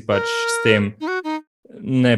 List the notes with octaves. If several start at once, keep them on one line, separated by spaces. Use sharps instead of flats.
A#4
D#4
F#4
D#4